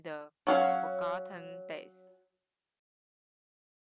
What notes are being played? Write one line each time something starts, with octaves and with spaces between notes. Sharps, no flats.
F#3 C#4 F5